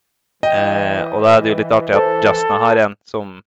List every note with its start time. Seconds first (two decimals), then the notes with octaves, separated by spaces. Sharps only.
0.43 E3 D#5 G5
1.93 A4 C5